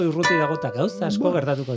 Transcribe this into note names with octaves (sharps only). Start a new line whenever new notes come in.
B4 D5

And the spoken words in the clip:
urruti dago eta gauza asko ba, gertatuko